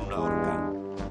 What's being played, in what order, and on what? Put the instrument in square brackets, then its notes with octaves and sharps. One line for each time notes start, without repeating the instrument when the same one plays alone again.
[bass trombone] E2 [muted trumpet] G#3